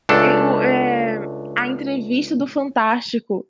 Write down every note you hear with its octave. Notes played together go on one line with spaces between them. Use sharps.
C#2 A3 D4 A4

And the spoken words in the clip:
e o- é, a entrevista do Fantástico.